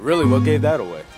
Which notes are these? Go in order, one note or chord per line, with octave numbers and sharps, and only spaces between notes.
B5
G#2 G#3 B3 C#6